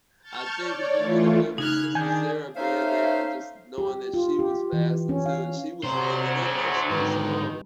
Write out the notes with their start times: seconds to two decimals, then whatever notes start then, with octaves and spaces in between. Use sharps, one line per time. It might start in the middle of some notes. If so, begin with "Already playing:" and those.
0.21 A5 C#6 F6 G6 A6
0.57 C#5 D5
0.94 E3 A3 F4
1.58 C#3 D#4 F6 F#6 G#6
1.95 D#3 D4 G#4 G#5 G6
2.56 A3 C#4 D#4 C5 E5 F5
3.78 G4
4.14 F4
4.39 G4
4.73 E3
5.09 C#4
5.26 F5
5.84 D2 C3 F#3 C5 A#5
6.42 F#4 G#4
6.91 G#2 D3 D#3 B4